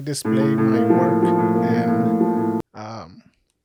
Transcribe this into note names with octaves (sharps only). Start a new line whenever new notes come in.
A2
A2
A2
A#3
F3
A2
F3
A2
A#3
A#3
A2
A2
F3
A2